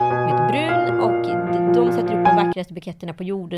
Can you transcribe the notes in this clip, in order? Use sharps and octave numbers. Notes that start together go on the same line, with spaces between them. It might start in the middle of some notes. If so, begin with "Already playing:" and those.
Already playing: B2 G#5
B2
B2
B2
A#2 F5
A#2
A#2
F3
F3
A#2
A#2
F3
F3 G#5